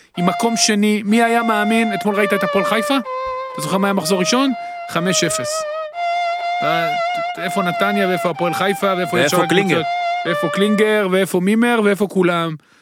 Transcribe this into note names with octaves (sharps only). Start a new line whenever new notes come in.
F5
F5
D5
C5
C5
D#5
F5
D#5
F5
F5
F5
G5
F5
G5
F5
D5